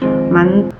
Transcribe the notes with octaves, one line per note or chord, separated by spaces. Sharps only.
D#3 F3 G#3 C4
F3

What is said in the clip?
蛮